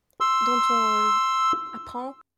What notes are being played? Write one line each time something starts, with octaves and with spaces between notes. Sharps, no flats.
C6 E6